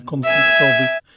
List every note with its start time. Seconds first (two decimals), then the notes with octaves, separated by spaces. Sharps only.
0.24 E5 G#5